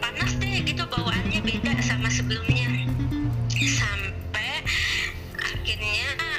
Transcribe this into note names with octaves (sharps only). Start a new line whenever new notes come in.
B2
D#3
A2 E3
F3
F#3
G3
G#3
A3
G#3
A#3
B2
B2 C4
B3
C4
C#4
D4
A#2
C#4